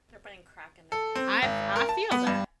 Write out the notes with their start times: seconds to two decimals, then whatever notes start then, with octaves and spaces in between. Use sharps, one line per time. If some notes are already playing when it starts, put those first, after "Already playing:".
0.92 A4
1.15 C4
1.42 G#1
1.76 A#4
1.89 A5
2.11 B3
2.27 G2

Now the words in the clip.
They're putting crack in their music. I, f- I feel that.